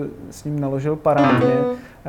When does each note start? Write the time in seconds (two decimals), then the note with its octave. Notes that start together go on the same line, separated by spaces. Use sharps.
1.18 D4
1.24 C3
1.29 B2
1.35 A2
1.41 B3